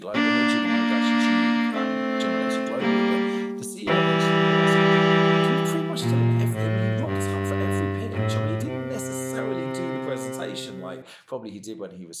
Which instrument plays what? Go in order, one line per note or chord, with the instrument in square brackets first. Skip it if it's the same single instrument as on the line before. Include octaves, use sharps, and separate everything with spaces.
[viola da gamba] A#3 D4
A#3 D4
A3 C4
G3 A#3
E3 G3
A#2
A2
G2
A2
C3